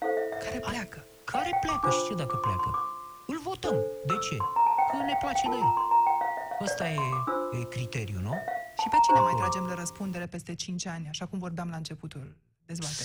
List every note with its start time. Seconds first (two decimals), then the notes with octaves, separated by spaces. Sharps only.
0.02 E4 A4 C5 F5
0.17 E5
0.32 E5
0.47 E5
1.34 G5
1.38 F5
1.53 G5
1.69 D6
1.83 D4 F4 C5 D6
2.30 D6
2.44 C6
2.59 C6
2.74 D6
3.64 D4 A4 C5
4.10 E6
4.40 C6
4.56 A#5
4.66 A5
4.78 G5
4.90 E5
5.00 F5
5.12 G5
5.23 F5
5.35 G5
5.46 F4 A#4 A5
5.62 A#5
5.77 C6
5.91 A#5
6.06 G5
6.21 F5
6.37 E5
6.51 F5
6.67 D5
6.82 E5
6.98 C6
7.13 D6
7.27 D4 F4 C5 E6
8.33 E5
8.48 F5
8.79 A5
8.93 A#5
9.09 D4 G4 C5 A#5
9.20 C6
9.42 D6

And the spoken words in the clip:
Care pleacă? A, care pleacă și ce dacă pleacă? Îl votăm. De ce? Că ne place de el. Ăsta e, e criteriul, nu? Și pe cine Acolo. mai tragem la răspundere peste 5 ani, așa cum vorbeam la începutul dezbaterii?